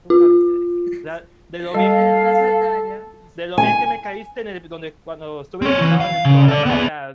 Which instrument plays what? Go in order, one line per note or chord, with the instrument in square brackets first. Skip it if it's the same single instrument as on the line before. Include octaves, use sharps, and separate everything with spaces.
[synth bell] F4
[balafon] G3 [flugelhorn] A4 [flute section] F5
[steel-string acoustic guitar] G#5
[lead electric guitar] C4 C#5
E3
F5
C#3
A4 D5
B3 G#4